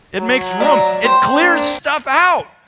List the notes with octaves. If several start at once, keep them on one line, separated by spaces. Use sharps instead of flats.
F#3
D5 E5 A#5
C5 G5
A#3 C4 D4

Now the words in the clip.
It makes room, it clears stuff out